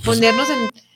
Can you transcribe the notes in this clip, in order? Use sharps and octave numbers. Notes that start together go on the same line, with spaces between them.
C5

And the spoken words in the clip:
ponernos en,